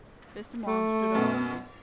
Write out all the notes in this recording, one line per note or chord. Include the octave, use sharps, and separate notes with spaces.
A3
F#2 B2